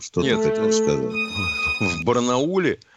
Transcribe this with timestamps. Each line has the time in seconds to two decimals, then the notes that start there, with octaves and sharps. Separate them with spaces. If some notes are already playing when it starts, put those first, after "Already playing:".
0.22 A3
1.13 D#6